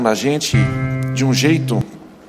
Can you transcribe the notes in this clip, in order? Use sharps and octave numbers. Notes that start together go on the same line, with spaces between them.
C3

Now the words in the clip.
na gente de um jeito